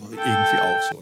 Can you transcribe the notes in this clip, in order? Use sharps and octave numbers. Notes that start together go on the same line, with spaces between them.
A4 G5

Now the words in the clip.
irgendwie auch so.